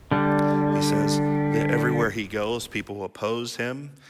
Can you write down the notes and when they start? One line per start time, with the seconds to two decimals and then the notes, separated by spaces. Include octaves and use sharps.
0.11 D3 G3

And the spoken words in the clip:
He says that everywhere he goes, people oppose him.